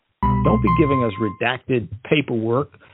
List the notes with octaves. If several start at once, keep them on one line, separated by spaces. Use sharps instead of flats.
C2 B2 G3 B5
C6
C6